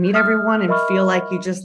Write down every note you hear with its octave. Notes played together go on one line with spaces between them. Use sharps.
E5 D#6 F6
A#4 D#5 E5 B5 C#6 F6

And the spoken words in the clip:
meet everyone and feel like you just